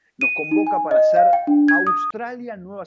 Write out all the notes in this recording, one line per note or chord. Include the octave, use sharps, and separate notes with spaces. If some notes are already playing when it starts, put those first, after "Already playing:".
D#7
D#4
G#5
D#5
F5
G5
D4
G#6
D#6